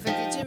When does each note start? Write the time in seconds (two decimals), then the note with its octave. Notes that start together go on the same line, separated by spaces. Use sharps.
0.06 F3 D#4 G4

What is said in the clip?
fetiche es